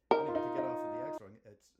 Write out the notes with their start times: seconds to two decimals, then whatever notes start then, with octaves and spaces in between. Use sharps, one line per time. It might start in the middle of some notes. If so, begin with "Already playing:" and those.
0.11 D#4 A#4
0.28 F4
0.35 D#4
0.58 D#4